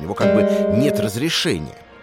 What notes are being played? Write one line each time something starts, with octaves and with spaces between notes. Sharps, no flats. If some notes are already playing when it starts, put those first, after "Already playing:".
G3 G#3